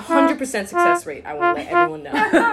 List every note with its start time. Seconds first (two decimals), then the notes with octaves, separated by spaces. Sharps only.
0.10 E4
0.75 F4
1.41 F4
1.73 F4